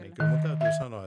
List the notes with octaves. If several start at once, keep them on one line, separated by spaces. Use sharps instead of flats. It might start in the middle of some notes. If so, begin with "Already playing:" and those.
D#3
E5 G#6